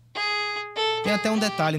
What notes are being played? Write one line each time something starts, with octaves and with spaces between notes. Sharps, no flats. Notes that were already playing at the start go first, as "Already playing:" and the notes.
G#4
A4
G#4
G4